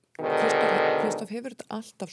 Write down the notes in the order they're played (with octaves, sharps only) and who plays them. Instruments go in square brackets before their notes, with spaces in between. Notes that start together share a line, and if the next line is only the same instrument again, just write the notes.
[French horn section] G#2 B2 D3 D#3